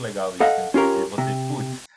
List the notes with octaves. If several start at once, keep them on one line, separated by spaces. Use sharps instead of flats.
A4 D#5 F5 F#5
C#4 F4 G4 A#4 C#5
C3